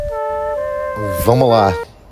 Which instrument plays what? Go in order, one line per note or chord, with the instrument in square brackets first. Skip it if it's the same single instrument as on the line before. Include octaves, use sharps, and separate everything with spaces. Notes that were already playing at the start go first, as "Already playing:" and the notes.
Already playing: [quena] D5
[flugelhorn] A4
C5
[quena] D#5
D5
A#4
[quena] G4 [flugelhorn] A#4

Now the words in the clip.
Vamos lá.